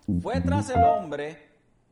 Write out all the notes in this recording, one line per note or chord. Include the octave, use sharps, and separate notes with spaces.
G#2
F2
F2
F2
G#2
F2 F5
D#5